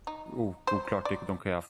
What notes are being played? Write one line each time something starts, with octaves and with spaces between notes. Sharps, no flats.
D#4
C5
D5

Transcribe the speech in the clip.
oklart, de kan